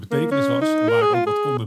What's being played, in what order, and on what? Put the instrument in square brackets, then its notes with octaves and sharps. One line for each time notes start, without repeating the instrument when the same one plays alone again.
[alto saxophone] A#3
C#4
D#4
A#4
G#4
F4
G#4